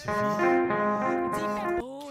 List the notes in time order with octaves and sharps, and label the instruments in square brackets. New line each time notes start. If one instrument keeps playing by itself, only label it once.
[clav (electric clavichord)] G#3
C4 F4
G#3
C4 F4
G#3
F4